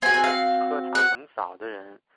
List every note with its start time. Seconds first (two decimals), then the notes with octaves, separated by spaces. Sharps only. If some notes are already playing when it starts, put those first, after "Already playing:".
0.02 C4 G#5
0.06 F#4
0.14 G#5
0.24 F5
0.95 F#5